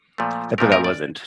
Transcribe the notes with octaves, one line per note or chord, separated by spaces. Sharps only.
A#2 F3 A3
A#2 F3 A3 A#4
A#4
D5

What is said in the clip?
Wettbewerber sind.